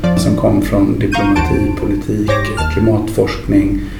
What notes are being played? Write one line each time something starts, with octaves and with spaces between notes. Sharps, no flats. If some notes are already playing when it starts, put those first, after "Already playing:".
F2 F3 D5
F5 A#5 C#6 G6 D#7
A1 D#2 F#4 C5 A5 D7
G#2 G4 C5 C#5 D6 A#6
D#2 A5 F6